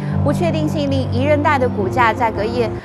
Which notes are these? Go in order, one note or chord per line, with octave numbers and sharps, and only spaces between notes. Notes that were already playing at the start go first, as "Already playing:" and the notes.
Already playing: D3 G3
G1
G2
D3
G3
G1
G2
F3
C4
C2
A#2
F3
C4
C2
A#2